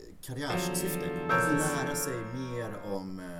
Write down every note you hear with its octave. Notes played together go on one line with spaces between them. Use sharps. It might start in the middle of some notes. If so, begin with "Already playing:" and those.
E2 D3 F3 F#3 A4
F3 A#4 C#5 E6 G6